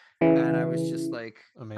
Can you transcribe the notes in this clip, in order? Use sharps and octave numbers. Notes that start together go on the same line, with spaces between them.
C#3 E3